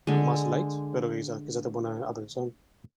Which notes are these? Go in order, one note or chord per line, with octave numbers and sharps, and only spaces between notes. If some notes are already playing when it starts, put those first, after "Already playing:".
D3 G#3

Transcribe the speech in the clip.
más light, pero que quizás, quizás te pone atención.